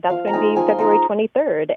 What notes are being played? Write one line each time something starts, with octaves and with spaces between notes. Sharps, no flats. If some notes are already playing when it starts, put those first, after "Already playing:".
F3 F5
A#5
G#3 D#4 G#5
F3 G#5
C6
G#3 D#4 A#5
A#5